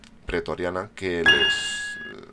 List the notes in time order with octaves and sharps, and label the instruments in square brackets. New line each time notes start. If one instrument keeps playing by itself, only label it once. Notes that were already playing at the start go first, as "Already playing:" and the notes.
[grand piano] G#6 F7